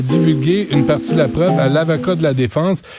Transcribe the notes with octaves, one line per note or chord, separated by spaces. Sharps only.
B3 D#4 G4 A#4 C5
A#3 C4 E4 B4 G#5
A3 B3 E4 G#4 A#4 F5
D3 E3 C#4 G#4 E5 G5
B3 B4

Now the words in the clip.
divulguer une partie de la preuve à l'avocat de la défense,